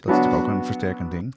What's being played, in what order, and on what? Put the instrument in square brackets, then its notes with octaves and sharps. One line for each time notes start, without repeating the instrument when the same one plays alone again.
[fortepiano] F#3 B3 D4 F#4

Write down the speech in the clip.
Dat is natuurlijk ook een versterkend ding.